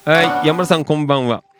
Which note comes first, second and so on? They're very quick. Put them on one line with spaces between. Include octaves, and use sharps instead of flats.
F#4 D4 C#4 B3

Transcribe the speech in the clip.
はい山田さんこんばんは。